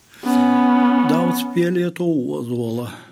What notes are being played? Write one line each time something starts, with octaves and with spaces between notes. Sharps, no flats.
B3 C#4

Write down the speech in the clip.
-hmm. Daudz pielieto ozola.